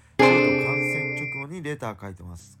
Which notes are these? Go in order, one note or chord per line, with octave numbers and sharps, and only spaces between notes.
C3 D4 G#4 A4 C5 C7 D7